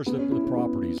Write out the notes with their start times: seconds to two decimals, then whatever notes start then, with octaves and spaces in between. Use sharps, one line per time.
0.06 B3
0.19 C#4
0.31 E4
0.44 C#4
0.57 B3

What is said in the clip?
as the the properties,